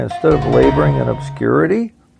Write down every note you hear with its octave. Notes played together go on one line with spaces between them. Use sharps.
F4
C#3 F#4
D3 F4
C#3 E4
C#3 D#4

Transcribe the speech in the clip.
Instead of laboring in obscurity